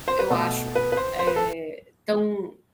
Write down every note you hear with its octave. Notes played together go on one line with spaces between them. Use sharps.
C5
B4
B2 A3 A4
B4
B4
C5
C5
B4
A4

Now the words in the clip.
eu acho, é, tão